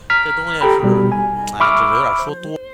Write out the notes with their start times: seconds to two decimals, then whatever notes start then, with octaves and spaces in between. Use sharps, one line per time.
0.10 A#5 F6 B6
0.61 G4 A4 G5 A#5 B5
0.83 B2 G3
1.12 G#5
1.60 E5 B5 C#6 D6 E6 F6